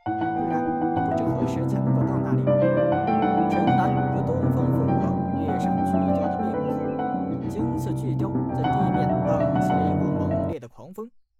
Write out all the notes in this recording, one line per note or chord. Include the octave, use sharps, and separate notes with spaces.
A2 F#5
E3 F#5
B3 G5
B3 G5
E3 G5
E3 F#5
A1 F#5
B3 E5
C2
C3
C2
G3
C3
C2
C2
C3
G2 D5
E3 C5
G2 D5
G2 F#5
A3 G5
G2 F#5
E3 F#5
G2 G5
C3 F#5
E2
E2 F#5
F#1
F#1
C3
E2
F#1
F#3 G5
F#3
F#3
F#2
F#2 F#5
F#3 G5
F#2 G5
F#2 E5
C4 D5
C4 F#5
A3 G5
D3 B4
C4 A4
C4 G4
A3 F#5
F#2
C2
C2
C2
C2
C2
C3
C2
C3
E1 G5
D2 F#5
F#3 G5
E1 F#5
E1 E5
E1 D5
D3 E5
F#3 F#5
F#1 F#5
D3
F#1
F#1
E5